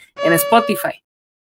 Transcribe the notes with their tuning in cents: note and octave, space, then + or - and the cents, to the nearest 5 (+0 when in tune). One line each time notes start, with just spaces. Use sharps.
C#5 +45